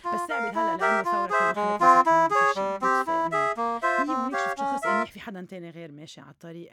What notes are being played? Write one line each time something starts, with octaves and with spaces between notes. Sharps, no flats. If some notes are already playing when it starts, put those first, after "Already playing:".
F4
A#4 F5
E4
G4 A#4 E5
F4
G#4 C5 E5
G#3
C4 F4
E4
G#4 C#5
G3
C4 G4
E4
G#4 E5
A#3
F4 C5 E5
C4
G4 C#5 F5
C#4
F4 A#4 E5